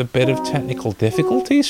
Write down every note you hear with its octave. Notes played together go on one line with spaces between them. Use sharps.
F#2 F#3 C4 D#4
F#4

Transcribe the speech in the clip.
a bit of technical difficulties